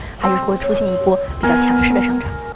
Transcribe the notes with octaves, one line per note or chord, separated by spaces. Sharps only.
C4
C#5
B3 A#4 G#5